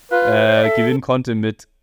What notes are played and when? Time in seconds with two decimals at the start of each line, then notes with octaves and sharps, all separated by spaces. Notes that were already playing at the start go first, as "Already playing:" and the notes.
0.11 F4 B4
0.47 C5
0.56 D5
0.63 A4 E5